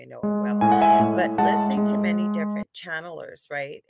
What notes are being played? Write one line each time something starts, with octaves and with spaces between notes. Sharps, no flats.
G#3
A2 G#5
F#5
E5 G#5
A2
G#3 F#5 A5
G#3